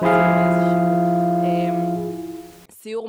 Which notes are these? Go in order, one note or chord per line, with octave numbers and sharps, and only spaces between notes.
F3 E4 F4 G#4 F5